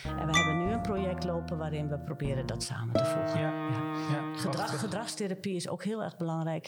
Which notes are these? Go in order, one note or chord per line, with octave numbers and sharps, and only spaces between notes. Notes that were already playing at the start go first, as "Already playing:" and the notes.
C#2 D#3 D#4
F2 D4 F4 D5 D6 B6 D7
A1 F#2
E2 D4 F4 C6
A1 A#2
D#3 E5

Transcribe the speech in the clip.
En we hebben nu een project lopen waarin we proberen dat samen te volgen. Ja. Ja. ja Gedrag, gedragstherapie is ook heel erg belangrijk.